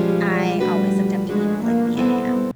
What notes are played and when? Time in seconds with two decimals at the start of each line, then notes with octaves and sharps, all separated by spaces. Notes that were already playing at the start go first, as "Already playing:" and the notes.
Already playing: F3 G3 G#3 C#4 F4
0.60 F3 G3 A3 D4 F#4 B4
1.29 F3 G#3 A3 D4 F#4 B4
1.63 A#3
1.97 G3 B3 C4 E4 A4 C5